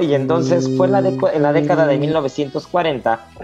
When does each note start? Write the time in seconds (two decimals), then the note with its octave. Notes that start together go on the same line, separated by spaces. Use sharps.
0.10 C3
1.37 D3
1.69 D3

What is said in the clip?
Y entonces fue en la, en la década de 1940